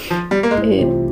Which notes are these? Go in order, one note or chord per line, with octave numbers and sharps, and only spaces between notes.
F3
G3
A#3
G#3